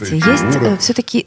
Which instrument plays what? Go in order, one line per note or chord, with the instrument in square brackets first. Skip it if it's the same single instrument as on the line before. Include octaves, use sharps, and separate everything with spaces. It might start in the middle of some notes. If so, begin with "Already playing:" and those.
[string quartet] G2 D#3 E3 [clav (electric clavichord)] A#3 F4